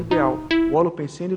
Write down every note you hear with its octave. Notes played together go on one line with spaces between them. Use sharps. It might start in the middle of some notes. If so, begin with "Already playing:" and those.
Already playing: A2
D#4
E4